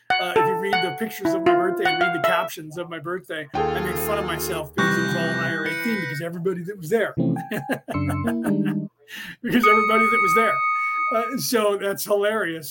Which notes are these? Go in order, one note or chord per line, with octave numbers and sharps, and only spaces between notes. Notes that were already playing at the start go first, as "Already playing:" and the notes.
F#5
A4
F#5
E4
F4
F#5
F5
E5
D#2 F4 G#4 A4 G5
C3 E3 F3 G3 C#6 F#6 G6 A#6
B4 C#7
C3 E3 F3 A3 C4 C#4
G5 G#5
F#2 C#3 D4 C6 E6 C#7
A#3 E4
D#3 G3 G#3 D4 D#4
D#6 C#7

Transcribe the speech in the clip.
uh, if you read the pictures of my birthday and read the captions of my birthday, I made fun of myself because it was all IRA themed because everybody that was there. because everybody that was there. Uh, so that's hilarious.